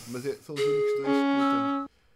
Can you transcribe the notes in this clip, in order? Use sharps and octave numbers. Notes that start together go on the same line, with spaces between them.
G#4
C#4
E6